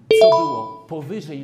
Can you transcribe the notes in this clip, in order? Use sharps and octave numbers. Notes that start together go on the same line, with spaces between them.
A4
E5
B5